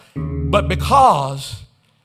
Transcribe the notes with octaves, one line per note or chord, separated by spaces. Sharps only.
D#2 C#3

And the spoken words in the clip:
but because